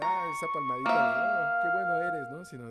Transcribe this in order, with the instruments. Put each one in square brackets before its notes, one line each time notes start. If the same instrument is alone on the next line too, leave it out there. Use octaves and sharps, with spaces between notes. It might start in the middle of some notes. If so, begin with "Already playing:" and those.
[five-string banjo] A#5 [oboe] C#6
[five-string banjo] A#3 E5 [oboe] F5